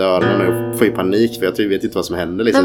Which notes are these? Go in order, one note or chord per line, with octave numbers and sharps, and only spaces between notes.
A#2 B3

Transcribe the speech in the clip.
i öronen och jag får ju panik för jag vet inte vad som händer liksom.